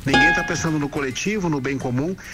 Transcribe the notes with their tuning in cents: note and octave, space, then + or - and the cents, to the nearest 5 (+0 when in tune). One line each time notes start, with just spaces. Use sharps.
F5 +45 G#5 +0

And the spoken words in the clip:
Ninguém está pensando no coletivo, no bem comum,